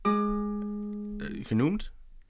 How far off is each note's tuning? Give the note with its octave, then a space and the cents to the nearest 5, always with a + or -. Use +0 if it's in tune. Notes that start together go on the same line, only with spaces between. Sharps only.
G#3 +0 G#4 +0 D6 +25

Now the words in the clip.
eh, genoemd.